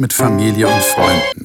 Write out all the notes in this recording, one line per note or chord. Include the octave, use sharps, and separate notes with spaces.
C3
D4 G4 C5 G#5
B1 C5 C#5 C6